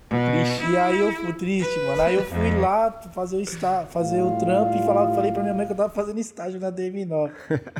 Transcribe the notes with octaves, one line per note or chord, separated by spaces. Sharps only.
B2
E4
B4
F2
A2 G3 F4 F5